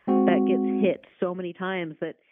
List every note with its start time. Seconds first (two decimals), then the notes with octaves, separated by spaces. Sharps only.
0.07 G#3 C4 F#4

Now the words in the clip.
that gets hit so many times that